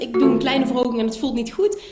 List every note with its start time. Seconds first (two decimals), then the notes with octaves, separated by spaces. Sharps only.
0.14 F#4
0.22 D#3 A3 C#4 F4 A4
0.57 F#3 A3 C4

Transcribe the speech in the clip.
Ik doe een kleine verhoging en het voelt niet goed.